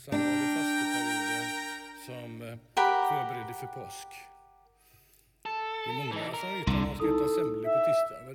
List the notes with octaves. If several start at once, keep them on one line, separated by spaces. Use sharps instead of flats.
D4 A#4 G5 A#5
G4 A#4 F#5 B5
A4
E3 D#4
A#4
C2 D3
D#4 E4 A4 D#6
E5 B6